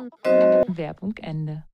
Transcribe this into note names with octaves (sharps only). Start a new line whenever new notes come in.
F#3 C4 D#4 F#4 C5 D#5